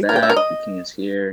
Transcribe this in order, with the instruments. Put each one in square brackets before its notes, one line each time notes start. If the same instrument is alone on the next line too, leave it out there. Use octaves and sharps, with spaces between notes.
[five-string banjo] A#4
G5
E5
A#4
D#5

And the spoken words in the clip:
it. back. The king is here.